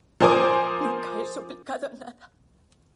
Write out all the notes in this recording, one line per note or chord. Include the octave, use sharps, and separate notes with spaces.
F3 A#4 C5 G#5 D6 D#6